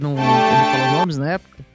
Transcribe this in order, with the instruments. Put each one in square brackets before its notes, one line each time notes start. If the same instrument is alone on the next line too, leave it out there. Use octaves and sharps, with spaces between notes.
[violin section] A3 D4 G4 G5 A5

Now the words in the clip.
Não... Ele falou nomes na época?